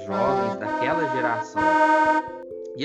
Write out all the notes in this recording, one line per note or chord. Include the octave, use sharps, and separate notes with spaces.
G3
D#4
D#4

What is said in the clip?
jovens daquela geração. E